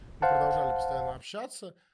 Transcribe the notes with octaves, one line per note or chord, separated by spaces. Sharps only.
C5 F5 F#5 A5